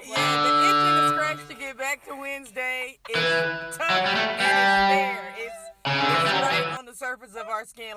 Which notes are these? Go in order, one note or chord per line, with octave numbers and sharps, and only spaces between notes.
D3
E3
F#3
G3
A3
G3
C#3
D3
E3
G3
F#3
E3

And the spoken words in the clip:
yeah, the itch and the scratch to get back to Wednesday is tough and it's there. It's it's right on the surface of our skin.